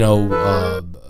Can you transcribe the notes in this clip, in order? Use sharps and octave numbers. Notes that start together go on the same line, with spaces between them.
G#3
E3 A4 B4
G#3
A#4 C5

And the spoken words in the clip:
know, uh,